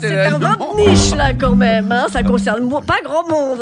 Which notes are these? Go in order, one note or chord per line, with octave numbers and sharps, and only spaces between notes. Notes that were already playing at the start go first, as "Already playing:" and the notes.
Already playing: D#3
E2
G2
G2
G#2
B2
G3
G3